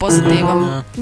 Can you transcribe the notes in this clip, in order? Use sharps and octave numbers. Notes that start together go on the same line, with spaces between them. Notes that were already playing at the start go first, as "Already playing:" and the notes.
E3
E3
F3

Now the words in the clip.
pozitīvam, Jā, jā.